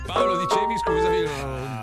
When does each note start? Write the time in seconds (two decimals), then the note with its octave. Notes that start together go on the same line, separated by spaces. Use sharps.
0.16 F#3 B3 C#5 C#6 E6
0.51 G#3 A3 G4 A#5
0.87 G3 A4 A5 G#6